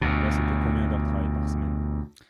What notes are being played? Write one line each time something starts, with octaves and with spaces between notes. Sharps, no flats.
D2 B2